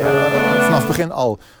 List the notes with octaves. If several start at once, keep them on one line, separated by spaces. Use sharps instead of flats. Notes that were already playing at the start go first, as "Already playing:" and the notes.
C#3 D4 G#4
A3 B3